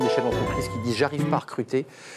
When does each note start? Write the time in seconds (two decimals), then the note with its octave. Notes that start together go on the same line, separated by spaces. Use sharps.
0.01 A4 B4 E5 F#5 A5
0.31 A#1 A2 C#4 F#4 B4 A6
0.44 E2 G2 C6
1.18 D3 E3 C#4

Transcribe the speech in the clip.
des chefs d'entreprise qui disent j'arrive n'arrive pas recruter